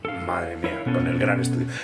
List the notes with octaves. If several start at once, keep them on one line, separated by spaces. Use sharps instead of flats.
A4 F5
E4 A4 A#4 C#5 E5 F5
B2 B3 C#4 A4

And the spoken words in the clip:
Madre mía, con el gran estudio.